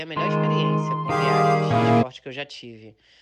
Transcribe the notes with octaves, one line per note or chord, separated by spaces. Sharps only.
D#3 G#3 F4 C6
D#3 G3 G4 G#4 F5
A#2 A#3 C#4 E4 F4 G#4 F5